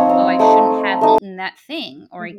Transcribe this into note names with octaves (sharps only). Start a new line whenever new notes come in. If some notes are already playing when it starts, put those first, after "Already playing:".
Already playing: F3 C4 D#4 C#5 D#5
A#5
A3 D#4
A3 D#4